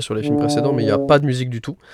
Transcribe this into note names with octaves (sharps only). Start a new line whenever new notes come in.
D3
C#3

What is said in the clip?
sur les films précédents, mais il n'y a pas de musique du tout.